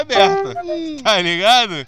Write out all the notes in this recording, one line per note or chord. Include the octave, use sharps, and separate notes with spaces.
G4 D5
F5
D#5